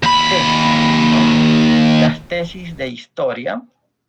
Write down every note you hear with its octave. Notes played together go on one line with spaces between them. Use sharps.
D#2 B5